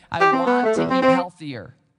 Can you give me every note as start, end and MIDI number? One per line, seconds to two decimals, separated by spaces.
0.20 0.28 67
0.33 0.42 60
0.46 0.63 59
0.63 0.74 57
0.76 0.84 40
0.90 1.00 60
1.03 1.19 60